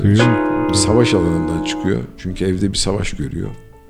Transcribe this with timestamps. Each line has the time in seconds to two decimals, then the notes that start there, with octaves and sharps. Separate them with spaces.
0.19 D#4 F4 G#4 B4 C#5